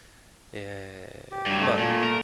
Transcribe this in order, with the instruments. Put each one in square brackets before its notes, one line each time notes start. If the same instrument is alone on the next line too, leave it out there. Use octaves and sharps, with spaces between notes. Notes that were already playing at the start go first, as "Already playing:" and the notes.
[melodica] G4
[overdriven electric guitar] G2 F#3
[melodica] A3
[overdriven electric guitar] A#2
A#4